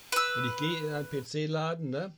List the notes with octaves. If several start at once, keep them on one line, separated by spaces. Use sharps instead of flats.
B4 E6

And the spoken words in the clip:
Und ich gehe in einen PC-Laden, ne?